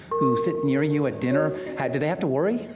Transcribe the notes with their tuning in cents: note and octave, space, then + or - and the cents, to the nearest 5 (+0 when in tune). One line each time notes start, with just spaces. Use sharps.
A#4 -15 C#6 -40
F#4 +10 C#5 +0